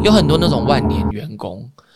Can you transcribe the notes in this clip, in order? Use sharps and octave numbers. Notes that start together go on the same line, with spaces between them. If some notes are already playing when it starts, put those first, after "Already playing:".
Already playing: E1 D2 C#3
D2
C#3
E1
D2
E1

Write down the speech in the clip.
有很多那种万年员工。